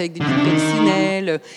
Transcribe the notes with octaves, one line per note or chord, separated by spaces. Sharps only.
D3
C3
D4
D#3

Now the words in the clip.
avec des petites coccinelles.